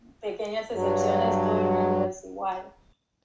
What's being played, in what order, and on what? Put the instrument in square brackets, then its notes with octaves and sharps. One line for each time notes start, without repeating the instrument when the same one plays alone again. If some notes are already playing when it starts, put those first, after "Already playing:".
[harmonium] G2 F#3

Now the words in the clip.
pequeñas excepciones, todo el mundo es igual.